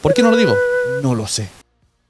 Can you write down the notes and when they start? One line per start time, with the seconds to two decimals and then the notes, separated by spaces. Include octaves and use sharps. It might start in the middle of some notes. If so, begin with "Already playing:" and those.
0.07 C#5
0.15 B4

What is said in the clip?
¿Por qué no lo digo? No lo sé.